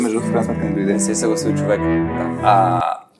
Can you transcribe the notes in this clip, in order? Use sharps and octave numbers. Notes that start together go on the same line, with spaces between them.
A2 E3 G3
E2 D3 E3
G2 E3 G3
E2 E3
G2 D3
E2 E3
E2 B2 B3
E2 B2 E4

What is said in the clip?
между другото в крайна сметка не дойде. Не се е съгласил човека. Да. А,